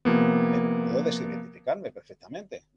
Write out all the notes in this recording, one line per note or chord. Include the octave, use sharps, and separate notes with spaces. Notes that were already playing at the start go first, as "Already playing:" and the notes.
C3 F3 A#3 B3